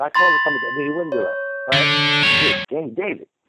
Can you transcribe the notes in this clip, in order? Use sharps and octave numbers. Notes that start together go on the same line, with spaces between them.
B5 C6 A6
C#5
D3
G3 C#5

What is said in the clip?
I told him to call me Dave, but he wouldn't do it. Right? I hear, "Dang David."